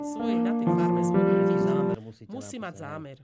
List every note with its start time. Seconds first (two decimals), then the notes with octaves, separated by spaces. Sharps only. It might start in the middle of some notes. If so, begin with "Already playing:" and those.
Already playing: D4
0.20 A#3
0.67 F3
1.14 G3
1.61 G3